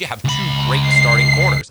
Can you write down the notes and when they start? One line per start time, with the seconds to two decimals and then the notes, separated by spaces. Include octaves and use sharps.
0.25 C#2 B5
0.88 C7